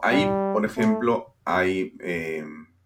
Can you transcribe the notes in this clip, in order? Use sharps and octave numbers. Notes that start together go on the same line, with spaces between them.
G3
A3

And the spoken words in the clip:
ahí, por ejemplo, hay eh,